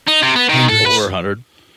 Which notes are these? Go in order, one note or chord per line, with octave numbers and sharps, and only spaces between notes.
D#4
C3
B3
D#3
A4
B4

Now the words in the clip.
Hundreds. Over 100.